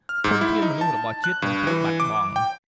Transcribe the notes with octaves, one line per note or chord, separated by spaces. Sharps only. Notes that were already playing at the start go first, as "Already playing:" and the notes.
F6
G#2
E4
D#4
A5
F#6
G2
E3
D6
G5